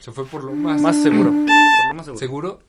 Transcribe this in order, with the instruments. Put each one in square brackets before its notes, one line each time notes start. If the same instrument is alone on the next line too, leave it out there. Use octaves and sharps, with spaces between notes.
[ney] D4
[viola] A5